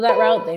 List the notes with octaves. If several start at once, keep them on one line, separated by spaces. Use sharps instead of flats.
B4